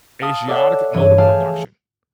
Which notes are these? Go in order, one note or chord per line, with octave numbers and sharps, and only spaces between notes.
F5 A5 D#6
A4 C#5 D5 E5 F#5 A5
G2 E3 C#5 C#6 G#6 D#7
A3 G4 G#4 F5 G#5 A5